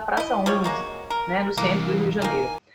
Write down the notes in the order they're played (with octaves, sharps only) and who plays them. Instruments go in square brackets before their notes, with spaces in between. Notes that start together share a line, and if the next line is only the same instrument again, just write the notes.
[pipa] E4 D#5
F3 G3 C#5
G#3 A#3 F#4
A#4
[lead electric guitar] C2 E3 [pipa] A#3
[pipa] D#3 A#3 [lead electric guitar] G#5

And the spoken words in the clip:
Praça 11, né, no centro do Rio de Janeiro.